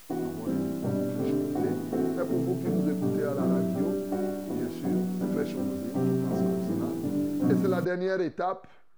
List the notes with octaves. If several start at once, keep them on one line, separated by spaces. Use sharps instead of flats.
E3 B3 F#4
E3 G3 C4
B2 G3 B3 D4
D3 A3 C4 G4
A2 E3 B3 F#4
E3 A3 C4 F#4
C3 E3 A3
F#3 A3 D4
B2 G3 D4 G4
F#3 C4 E4 G4
G3 D4 G4
G3 D4 F#4
E3 B3 F#4
F#3 B3 F#4
E3 G3 B3 D4
G3 C4 G4
C3 F#3 C4 G4
A2 F#3 C4 E4 G4
A2 E3 B3
D3 G3 D4
B2 F#3 C4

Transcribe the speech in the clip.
en bonne et due forme, fraîche rosée. Et pour vous qui nous écoutez à la radio, bien sûr, c'est fraîche rosée qui passe comme cela. Et c'est la dernière étape.